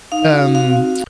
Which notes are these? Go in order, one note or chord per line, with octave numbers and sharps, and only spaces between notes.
D#4 F5
F#4
C4 F5
F#4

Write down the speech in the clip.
Ähm,